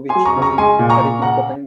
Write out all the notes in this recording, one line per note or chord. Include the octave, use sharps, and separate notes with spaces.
G#5 C6
F#3
A#5 C#6
C#3
A#5 C#6
G#3 G#5 C6
A#2
A#5 C#6
A#2
C#3 F#5 A#5